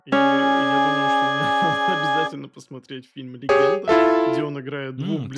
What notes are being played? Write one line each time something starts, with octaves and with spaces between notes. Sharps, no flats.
C#4 G#4 D5 G#5
G4 G#4 C#5
E4 F4 A4 E5